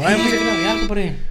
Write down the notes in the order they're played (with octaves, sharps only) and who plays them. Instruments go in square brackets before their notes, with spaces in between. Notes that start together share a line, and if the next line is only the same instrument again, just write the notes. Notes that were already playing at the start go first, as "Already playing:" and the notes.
[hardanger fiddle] E4 D6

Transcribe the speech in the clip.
Ah, Sí. pensé que era real, compadre.